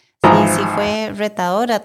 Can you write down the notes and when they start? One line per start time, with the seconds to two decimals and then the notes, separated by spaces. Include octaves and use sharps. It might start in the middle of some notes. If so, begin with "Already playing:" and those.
0.24 G#1 E3 F3 E4 A#5 D#6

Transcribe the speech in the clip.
Sí, sí fue retadora.